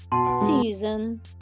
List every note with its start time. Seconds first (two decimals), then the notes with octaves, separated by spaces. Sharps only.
0.12 B2 A5 C6
0.27 B3
0.41 G#3